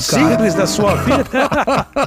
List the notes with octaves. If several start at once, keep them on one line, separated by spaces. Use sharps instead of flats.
E3 G#3 C4 C#4 D#4 E4
G3 A3 B3 D4 D#4 G4
F2 C#3 C#4 D#6 C#7 D#7
D#4 C#5 F5 F#5 D#6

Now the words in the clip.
simples da sua vida?